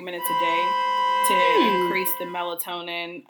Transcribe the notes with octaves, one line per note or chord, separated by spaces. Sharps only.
C5 B5